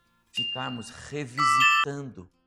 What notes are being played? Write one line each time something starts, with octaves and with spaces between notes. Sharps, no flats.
F7
D6 E6 B6
A6 E7 F7 G7